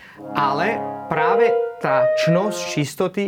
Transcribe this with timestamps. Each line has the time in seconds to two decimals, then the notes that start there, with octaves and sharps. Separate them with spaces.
0.18 G#2 C#3
1.11 A#4 B4 F5
1.84 D#5
2.38 F3